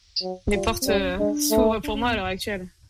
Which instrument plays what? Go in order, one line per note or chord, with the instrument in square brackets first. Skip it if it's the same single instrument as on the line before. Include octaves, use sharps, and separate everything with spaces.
[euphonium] F#3
[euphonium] G3 [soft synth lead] F4
[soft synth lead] C4
[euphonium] G3 [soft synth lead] C#4
[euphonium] G#3 [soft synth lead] D4
[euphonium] A3
[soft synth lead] D4
C#4
B3